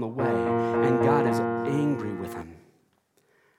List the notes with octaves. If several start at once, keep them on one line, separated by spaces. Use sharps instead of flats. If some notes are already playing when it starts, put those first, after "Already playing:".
A#2
A#2
A#2
A#2
A#2